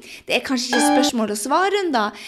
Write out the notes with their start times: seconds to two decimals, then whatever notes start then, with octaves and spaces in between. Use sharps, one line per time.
0.73 D4 G5 G#5